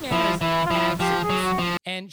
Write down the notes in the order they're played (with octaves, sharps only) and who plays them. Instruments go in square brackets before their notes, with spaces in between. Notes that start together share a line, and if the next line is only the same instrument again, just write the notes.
[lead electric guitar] F3 [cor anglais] E4
[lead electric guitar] E3 [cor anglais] E4
[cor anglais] F4
[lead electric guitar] F3 [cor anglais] E4
[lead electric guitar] F3 [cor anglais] G4
[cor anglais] G#4
[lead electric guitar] F#3
[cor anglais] F#4
[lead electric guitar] F3